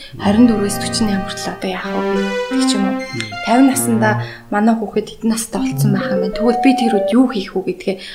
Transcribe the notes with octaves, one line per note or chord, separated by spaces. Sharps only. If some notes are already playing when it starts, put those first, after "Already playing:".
F2 A#2 E3 G4 D#5
G3
B4
C4
C7
F5
A#2
C4
C#3
B3
C5
A4
D#5
F#5
G5
D5